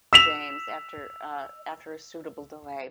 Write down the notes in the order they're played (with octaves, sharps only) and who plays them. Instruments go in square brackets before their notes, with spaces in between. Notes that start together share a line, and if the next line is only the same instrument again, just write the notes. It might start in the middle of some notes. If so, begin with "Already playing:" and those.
[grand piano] E6 B6 E7 F7